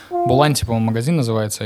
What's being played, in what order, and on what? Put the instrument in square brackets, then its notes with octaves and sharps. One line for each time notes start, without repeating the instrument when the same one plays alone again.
[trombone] F4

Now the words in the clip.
Буланти, по-моему, магазин называется.